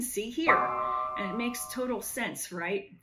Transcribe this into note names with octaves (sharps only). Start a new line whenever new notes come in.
D#5 F#5 C6 D6 E6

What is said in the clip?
see here. And it makes total sense, right?